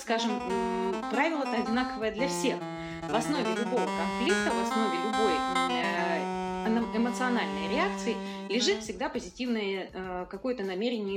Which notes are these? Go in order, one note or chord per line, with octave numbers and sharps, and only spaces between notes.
A3
A#3
B3
B3
A#3
A3
C4
C#4
C#4
C4
B3
B3
C4
C4
F3
E3
E3
D3
D#3
E3
F3
A3
G#3
F#3
F#3
G3
G#3
A#3
C4
C4
C4
B3
G3
F#3
G3
G3
G#3
A3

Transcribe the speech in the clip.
скажем, правило-то одинаковое для всех. В основе любого конфликта, в основе любой э, эмоциональной реакции лежит всегда позитивное э, какое-то намерение